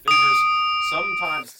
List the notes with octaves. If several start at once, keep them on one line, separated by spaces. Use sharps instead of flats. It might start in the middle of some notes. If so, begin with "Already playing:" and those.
D#6 D7